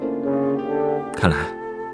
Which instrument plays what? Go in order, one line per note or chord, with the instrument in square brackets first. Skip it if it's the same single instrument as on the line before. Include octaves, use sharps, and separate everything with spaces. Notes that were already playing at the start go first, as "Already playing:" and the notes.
Already playing: [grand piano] A#3 C#4 E4 A4 C5
[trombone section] C#3
D3